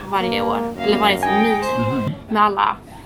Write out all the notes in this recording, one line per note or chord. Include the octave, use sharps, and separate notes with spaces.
A#3
F#2 A#3 F5
D#4 G5 G#5
C5